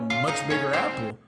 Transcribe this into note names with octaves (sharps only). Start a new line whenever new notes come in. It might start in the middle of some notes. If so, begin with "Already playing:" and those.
Already playing: A#2 C#4
F4 F5
D#4 D#5
C#4 C#5
C4 C5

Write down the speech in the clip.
much bigger apple.